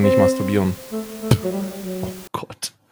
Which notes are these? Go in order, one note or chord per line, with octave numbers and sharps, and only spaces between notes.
C4
A3
A3
F#3
G3
F#3